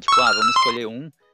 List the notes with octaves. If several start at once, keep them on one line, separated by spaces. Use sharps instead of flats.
C#6
E6
F6
E6
C6